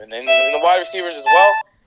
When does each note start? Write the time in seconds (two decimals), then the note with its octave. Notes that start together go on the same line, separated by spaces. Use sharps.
0.27 E5
1.27 A5